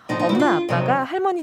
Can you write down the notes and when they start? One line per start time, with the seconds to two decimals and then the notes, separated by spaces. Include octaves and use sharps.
0.09 A2 F3 D#4
0.19 D#4
0.29 E4
0.35 F#4
0.40 F4
0.69 F2 C3 D#3 F#3